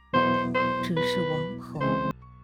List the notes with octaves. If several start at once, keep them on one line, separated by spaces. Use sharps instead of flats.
E2 B2 F#3 B3 E4 C5
C5
B4
C#2 C#3 E3 G#3 C4 C5